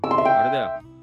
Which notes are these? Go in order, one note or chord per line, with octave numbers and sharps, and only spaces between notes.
E6
C6
E5
G5